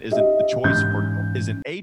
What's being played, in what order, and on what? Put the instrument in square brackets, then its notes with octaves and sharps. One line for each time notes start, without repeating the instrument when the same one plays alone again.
[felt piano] G4 D#5 E5
[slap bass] G#2 E3 C#4 [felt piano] G6